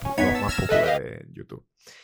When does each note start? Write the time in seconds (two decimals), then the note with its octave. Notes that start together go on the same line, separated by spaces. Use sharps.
0.05 C#4
0.18 E2 B3 D#4 C#5 G#6 B6
0.35 A5 E6
0.48 E6 F6 G#6 A#6 E7
0.69 A4 B4 D#5 E5
0.84 G4 D#5 F5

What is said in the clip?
los más populares en YouTube.